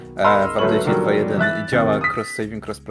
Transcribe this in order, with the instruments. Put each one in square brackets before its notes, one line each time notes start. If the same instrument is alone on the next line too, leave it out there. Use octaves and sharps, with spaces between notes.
[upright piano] A#4 D#5 B5 C6 E6 F6
G1 F#3 A3 B4 C#5 F#7
A#2 D3 D#3 F#3 G3 A#3
E3 E5 F#6 A6
D#2 C3 D#3
D#6 B6